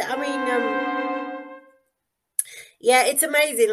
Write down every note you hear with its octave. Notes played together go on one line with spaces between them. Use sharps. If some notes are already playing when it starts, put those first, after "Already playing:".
B3 C#4 D4 C5